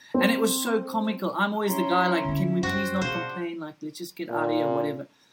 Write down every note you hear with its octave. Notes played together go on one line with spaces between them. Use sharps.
C4
C#4 E4 C#5 A#5 C6
D3 C4
F#2 F#3 F#4 C5 G5
B2 D4 F#4 C5 F5
A#2